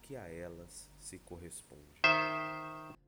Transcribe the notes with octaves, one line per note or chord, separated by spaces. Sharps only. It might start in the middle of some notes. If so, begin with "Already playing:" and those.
D#3 C5 E5